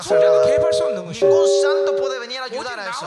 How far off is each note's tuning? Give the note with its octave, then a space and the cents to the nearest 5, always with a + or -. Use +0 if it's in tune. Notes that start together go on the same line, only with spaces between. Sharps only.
G#4 +10 B4 +0 D#5 +0
G4 +15 C#5 +35